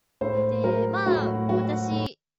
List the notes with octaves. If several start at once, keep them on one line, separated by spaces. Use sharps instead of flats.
A2 C5
F#3 A#4
A2 F#4
F#3 F#4
A2